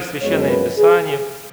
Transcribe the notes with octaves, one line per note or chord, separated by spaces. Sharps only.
F#2 F3 G#3 B3 C#5
B4
G#4
G#4